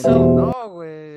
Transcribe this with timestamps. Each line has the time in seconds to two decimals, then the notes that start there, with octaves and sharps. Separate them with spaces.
0.04 E2 B2 G3 C5 E5
0.36 B3